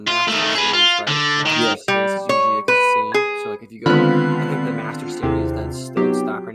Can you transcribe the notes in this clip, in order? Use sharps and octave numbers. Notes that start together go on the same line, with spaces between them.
F4
D#3 A3
G#4 B4
F4
D3
D#3
G3
C#5
B4
G#4
D3 D#3 G#3 B3 C4 F4 B5 F#6
D#2 C3 E4 G#4
F#3 B3 D#4 G4